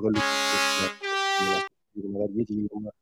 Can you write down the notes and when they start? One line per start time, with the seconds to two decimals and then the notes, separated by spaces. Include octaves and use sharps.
0.15 G#3 C#4
1.01 G4